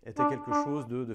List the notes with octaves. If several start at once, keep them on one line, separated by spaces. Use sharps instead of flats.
D4
D4